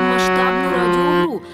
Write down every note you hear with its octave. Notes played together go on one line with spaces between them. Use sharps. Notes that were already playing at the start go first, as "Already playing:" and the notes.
Already playing: F#3
F3